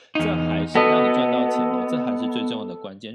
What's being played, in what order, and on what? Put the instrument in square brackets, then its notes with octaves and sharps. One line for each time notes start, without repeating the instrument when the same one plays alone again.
[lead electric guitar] E2 D#4
[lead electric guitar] B3 [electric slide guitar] F#4 D#5 [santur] A4